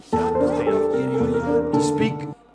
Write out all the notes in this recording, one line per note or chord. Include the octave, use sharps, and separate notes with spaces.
E2 A4 A5
C5
D4 A#4
G3 A4
C3 A#4
A4
E2
A#4
D4
A#4
D3 A4 A5
D3